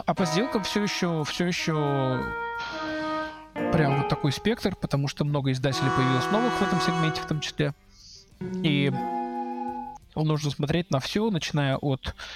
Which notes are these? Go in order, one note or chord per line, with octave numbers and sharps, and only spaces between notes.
B3 D#4 E4
D#4
A#4
D#4
F3 A#3 D4
G#4 A4 G5
E3 F#4
F#3
B3 F4 G#5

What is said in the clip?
А по сделкам все еще, все еще прям вот такой спектр, потому что много издателей появилось новых в этом сегменте в том числе. И нужно смотреть на все, начиная от...